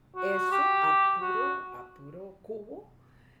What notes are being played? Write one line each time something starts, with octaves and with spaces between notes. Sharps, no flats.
F#4
G4
F#4